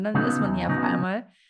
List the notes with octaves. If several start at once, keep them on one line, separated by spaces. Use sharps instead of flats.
C#3 F#3 B3 D#4
E2
C#3 F#3 B3 D#4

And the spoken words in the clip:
dann ist man hier auf einmal